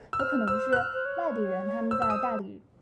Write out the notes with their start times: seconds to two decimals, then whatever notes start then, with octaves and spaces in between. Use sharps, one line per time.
0.13 E6
0.19 C5 F6
0.48 C5 E6
0.73 F#6
0.76 F6
0.94 C5
1.05 C#5
1.91 C5 E6
2.02 E6
2.10 D#6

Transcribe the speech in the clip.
有可能是外地人，他们在大理